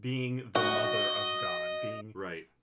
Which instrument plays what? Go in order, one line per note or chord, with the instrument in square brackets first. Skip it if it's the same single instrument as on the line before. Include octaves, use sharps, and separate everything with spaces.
[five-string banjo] F#4 [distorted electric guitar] D#5